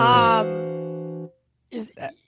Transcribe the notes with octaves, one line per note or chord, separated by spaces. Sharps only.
E3 D4 F#4 C5 F5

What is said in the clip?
um, is